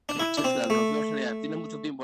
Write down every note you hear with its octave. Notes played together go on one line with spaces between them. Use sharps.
D4
E4
D4
C4
A3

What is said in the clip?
La traducción sería tienes mucho tiempo